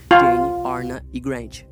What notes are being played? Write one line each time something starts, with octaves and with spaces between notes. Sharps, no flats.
F4